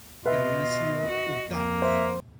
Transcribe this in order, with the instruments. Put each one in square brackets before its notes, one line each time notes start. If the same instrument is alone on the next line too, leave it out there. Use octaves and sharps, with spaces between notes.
[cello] B2 [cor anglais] F4 [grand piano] B4 E5 [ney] D#5
[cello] F#4
[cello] F2 [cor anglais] A#3
[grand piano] C5 [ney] E5